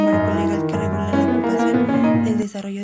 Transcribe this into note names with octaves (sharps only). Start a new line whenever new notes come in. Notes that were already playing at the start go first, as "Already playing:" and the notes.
Already playing: D#4
F#2
E3
D#3
F#2
F#2
E3 C#4
B3
E3
A#3
E3
A#3
A#2 B3
C#4
A#2
D#4
A#2